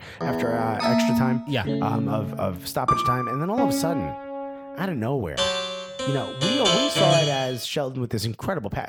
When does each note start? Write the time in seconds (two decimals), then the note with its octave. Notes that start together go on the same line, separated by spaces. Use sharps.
0.21 E2
0.80 A#3 E5 A5 D#6
1.65 C#3 A3 C#4
2.88 D6
3.58 C#4
5.38 F#3 G4 A5 C6
5.99 C4
6.41 C4 D4 G#4
6.65 E4 G#4 A4 C5 D5 F5
6.95 D3 E3 G3 E4
7.10 G#4 D#5 G#5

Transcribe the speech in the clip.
after uh, extra time. Yeah. Um, of of stoppage time, and then all of a sudden, out of nowhere. You know, we we saw it as Shelton with this incredible pass.